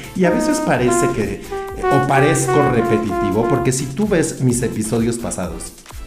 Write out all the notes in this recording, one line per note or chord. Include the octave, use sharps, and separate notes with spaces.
D#4
F4
G4
F#4
G4
F#4
F4
F4
F4